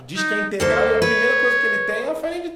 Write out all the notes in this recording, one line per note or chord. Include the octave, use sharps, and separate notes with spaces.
D#4
D2 A#3 A4 C5
B4 C#5